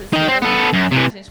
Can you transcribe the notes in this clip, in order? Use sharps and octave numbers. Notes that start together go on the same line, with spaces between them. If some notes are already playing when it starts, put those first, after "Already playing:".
D#4 G5
C4
B3 A4
F#2
C3 E3